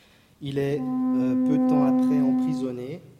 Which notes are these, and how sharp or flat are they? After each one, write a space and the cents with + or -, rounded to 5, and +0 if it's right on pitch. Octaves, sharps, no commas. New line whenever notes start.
C4 -40